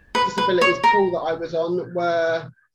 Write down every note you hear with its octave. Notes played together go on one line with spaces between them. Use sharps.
B4
B4
C#5
A#4